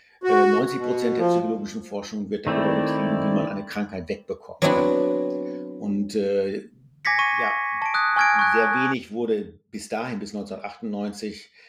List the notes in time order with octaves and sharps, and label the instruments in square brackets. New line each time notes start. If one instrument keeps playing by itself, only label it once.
[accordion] F#4
B2
F3
[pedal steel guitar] D#3 A3 C4 [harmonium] E4 D5
[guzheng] F#3 B3 C4 D4 E4 F#4
[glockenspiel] G#5 D6 G#6 A#6 B6 C#7
C#6 D#7
A5 D7
D#6 F#6 G#6
G#5 C#6 F6 G#6 A#6 D7
C#6 F#6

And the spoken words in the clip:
90 äh, Prozent der psychologischen Forschung wird darüber betrieben, wie man eine Krankheit wegbekommen kann. Und äh, ja, sehr wenig wurde bis dahin, bis 1998,